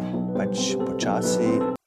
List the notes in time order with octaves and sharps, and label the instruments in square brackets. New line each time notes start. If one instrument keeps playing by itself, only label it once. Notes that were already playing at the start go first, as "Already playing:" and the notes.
Already playing: [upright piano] B1
B1
[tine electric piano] B4
[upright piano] G3 [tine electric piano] C5
[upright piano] C4
[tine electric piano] G4
[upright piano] C4 [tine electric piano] A4
[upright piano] B1
[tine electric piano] A4
[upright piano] B1 [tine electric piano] B4
[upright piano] C4
[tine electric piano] A4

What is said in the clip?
pač počasi